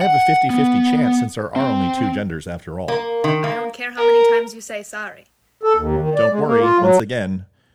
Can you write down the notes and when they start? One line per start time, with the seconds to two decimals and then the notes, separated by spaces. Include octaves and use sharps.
0.01 F#5
0.50 B3
1.56 C4
2.88 A#3
3.24 D#3
3.44 A#3
3.97 A#4
5.63 A4
5.77 D#2
5.98 D#3
6.15 D5
6.30 G#3
6.46 A#3
6.61 F4
6.79 F#3